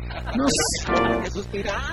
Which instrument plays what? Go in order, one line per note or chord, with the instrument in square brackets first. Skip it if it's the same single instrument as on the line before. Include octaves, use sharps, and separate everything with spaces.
[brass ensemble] C2 D5 [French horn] A#2 [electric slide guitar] F#3 A3 F4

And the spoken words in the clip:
No sé. Porque.